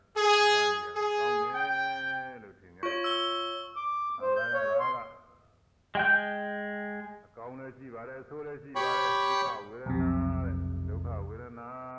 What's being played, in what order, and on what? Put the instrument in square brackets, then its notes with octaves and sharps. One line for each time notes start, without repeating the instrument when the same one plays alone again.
[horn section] G#4
G#4
G5
[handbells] F4 C#5 [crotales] C#6
[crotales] E6 G7
[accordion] D6
C5
G6
C#5
C6
[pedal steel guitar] G#3 G5 G6
[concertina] G4 C#5 G5 B5 C#6
[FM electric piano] B1 F2 C3